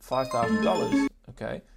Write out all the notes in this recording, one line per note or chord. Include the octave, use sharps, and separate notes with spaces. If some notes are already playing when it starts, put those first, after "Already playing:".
D#5
C6
A3
G#4
A5
C#4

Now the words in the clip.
$5,000, okay?